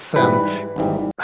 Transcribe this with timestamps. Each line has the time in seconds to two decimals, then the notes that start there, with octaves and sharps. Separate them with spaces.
0.16 G#2 E3 G3 B4
0.76 G#1 G#2 E3 G3 A#3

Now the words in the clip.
sedan